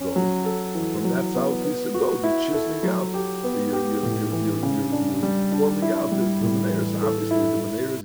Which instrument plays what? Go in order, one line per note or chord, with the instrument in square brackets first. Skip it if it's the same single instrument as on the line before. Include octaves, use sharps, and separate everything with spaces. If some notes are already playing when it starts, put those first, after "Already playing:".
Already playing: [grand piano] C#4
F#3
A4
E3
F#3
B3
B3
F#4
E4
A4
F#3
G4
B3
G4
A2
E3
C#3
D4
G3
D4
E4
G3
A2
E3
A4
E4
E4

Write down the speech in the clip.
gold, and from that solid piece of gold, you're chiseling out. You're you're you're you're you're, you're forming out the the. So obviously, the menorah is